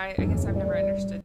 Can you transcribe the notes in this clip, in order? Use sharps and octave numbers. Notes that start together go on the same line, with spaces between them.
F#2
E2
C#3
A2
G3